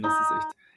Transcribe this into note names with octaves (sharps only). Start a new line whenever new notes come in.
D#4